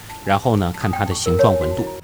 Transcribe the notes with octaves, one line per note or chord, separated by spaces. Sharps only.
D#6
G5
C#6
A#4
C#5
F#4
E4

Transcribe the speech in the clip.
然后呢看它的形状纹路。